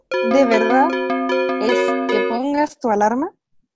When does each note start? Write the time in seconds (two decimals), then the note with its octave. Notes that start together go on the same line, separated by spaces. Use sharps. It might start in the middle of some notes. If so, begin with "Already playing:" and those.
0.11 F#4 C5
0.31 C4
0.51 F#4 C5
0.70 C4
0.90 F#4 C5
1.10 C4
1.29 F#4 C5
1.49 C4
1.69 F#4 A#4 C#5
1.88 C4
2.09 F#4 A#4 C#5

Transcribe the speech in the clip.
de verdad, es que pongas tu alarma